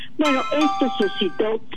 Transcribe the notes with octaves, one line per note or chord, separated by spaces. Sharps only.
C6 E6 C7 D#7
G5 D6
G6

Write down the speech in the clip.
Bueno, esto suscitó